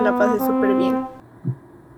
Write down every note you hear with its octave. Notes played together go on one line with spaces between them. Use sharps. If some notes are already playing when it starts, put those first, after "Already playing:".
Already playing: B3
C4